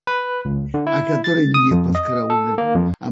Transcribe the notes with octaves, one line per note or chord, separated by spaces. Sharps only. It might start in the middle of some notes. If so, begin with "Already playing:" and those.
B4
C#2
D3
E4
A6
D#6
F2
D#5
A4
A#3
F2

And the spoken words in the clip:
А который не подкараулил, а